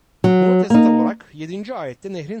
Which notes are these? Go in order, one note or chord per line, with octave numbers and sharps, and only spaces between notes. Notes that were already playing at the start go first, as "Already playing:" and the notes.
F#3
A#3 D#4